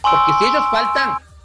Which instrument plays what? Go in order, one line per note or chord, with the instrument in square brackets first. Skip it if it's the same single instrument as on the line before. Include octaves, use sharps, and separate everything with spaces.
[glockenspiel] G#5 C6 C#6 E6 D7